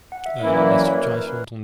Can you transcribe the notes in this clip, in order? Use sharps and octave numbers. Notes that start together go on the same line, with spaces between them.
F#5
E5
F#2 E3 A#3 E4 E5
D5
C#5
B4
A#4
B4